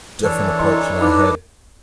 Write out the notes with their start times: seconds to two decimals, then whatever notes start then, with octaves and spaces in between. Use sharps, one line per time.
0.23 E3 D4 A4 C#5
0.59 E4 D#5 C6
1.01 D#4 B4 B5 D6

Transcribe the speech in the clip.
different approach than I had